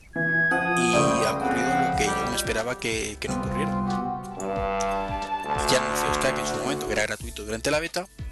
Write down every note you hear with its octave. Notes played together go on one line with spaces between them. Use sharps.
E3 G#6
F3 F#5 D#6
C#2 G3 A3 C5 G5
C#3 F3 C4 F#5
F2 G3 G4
C2 G3 B3 C4 F4
F#4 G4
G2 A5
D2
F#4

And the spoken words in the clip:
Y ha ocurrido lo que yo me esperaba que no ocurriera ya anunció Skype en su momento que era gratuito durante la beta